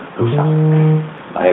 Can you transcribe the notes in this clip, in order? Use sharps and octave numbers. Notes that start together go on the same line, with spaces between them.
A#2
D3
D#3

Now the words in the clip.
rusak. Nah,